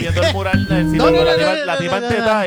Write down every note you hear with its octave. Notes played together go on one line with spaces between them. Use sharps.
F#2
G2 G3 B3 G6
D1 E3 D#4
B4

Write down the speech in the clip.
viendo el mural. del cine, No, la no, tipa, no, la no, tipa no, en no, teta no.